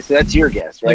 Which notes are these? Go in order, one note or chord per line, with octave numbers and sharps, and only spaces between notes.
G#3
G3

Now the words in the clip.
So that's your guess, right?